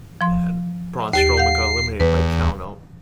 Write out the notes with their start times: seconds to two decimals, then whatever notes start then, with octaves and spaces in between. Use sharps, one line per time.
0.21 F3 C6
1.13 D#2 G4 A6 C7
1.37 F5 F#5 G6
2.00 E2 B4